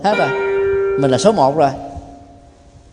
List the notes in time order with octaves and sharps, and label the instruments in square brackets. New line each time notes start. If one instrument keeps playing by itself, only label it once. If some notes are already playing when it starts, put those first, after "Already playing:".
[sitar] G3 A#4